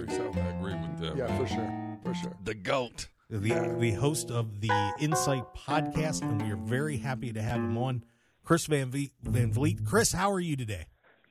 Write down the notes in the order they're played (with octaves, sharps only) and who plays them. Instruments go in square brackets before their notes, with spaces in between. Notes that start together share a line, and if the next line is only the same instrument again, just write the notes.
[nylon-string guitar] D4 D#4 F#4 A#4
F2 C5
E3
G2 F4 A4 E5 F5
A2 D#4 F#5
F3
[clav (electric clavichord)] A#2 E3
B4 G#5 A#5
F#4 C5
[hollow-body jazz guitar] D3
F2
D3
A2
A#2
[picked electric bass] G#1 A2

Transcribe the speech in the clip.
think so. I agree with that. yeah, man. for sure, for sure. The goat. the Yeah. the host of the Insight podcast, and we are very happy to have him on. Chris Van, v- Van Vliet. Chris, how are you today?